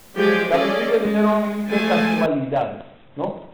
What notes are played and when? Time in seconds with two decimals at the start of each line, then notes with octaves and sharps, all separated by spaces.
0.15 F3 F#3 G#3 G4 G#4 D5
0.51 C#4 G#4 A4 D5 D#5
0.99 G#3
1.67 F3 G#3 A3 G#5 A5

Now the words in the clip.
Que al principio dijeron, qué casualidad, ¿no?